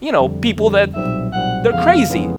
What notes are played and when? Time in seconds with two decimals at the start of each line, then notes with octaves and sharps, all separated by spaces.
0.19 F2 D3 G3
0.57 F2 D3 G3
0.94 B1 A#2 G3 C4 E5
1.33 B1 A#2 G3 C4 F#5
1.71 F2 C#3 E3 G#3 B3 F5
2.10 F2 C#3 E3 G#3 B3